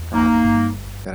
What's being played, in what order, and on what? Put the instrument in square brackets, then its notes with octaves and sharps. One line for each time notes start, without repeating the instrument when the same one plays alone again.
[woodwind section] A#3 D#4